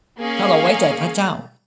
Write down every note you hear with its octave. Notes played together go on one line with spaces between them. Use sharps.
A#3 C#4 G#4 F5